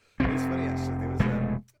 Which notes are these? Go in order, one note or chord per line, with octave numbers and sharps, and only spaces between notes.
F1 C#2 C3 C4
F1 B2 G#3 A3